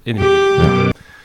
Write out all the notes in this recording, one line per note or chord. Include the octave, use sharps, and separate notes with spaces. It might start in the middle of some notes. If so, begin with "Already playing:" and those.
G4
F#2 B2 D6